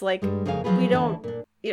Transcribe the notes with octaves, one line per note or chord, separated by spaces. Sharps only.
G2 G3 G#3
F2 C#3 G#4 A#4 F5 G#5
F3 F#3 B3 F4 G#4 B4
D2 E3 E4 A5
A#2 D4